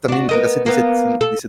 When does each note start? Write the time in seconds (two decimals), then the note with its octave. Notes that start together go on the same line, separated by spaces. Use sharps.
0.08 D4 F#4
0.29 B3 A#4 D#5
0.66 A#3 B3
1.21 A4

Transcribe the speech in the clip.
también, gracias dice, dice